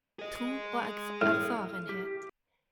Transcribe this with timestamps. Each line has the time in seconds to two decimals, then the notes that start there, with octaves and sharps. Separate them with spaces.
0.19 G#4 D#5
1.21 A2 F6
1.89 G4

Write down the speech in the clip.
tro og erfarenhet,